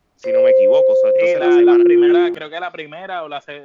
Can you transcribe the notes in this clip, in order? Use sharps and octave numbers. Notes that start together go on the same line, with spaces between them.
C5
F4